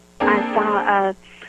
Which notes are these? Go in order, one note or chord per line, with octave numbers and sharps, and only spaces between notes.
A#3 C4 D4 G#4 A4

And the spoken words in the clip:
I saw a,